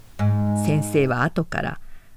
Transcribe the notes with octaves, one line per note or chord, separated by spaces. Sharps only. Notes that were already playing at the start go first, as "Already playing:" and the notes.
G#2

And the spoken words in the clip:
先生は後から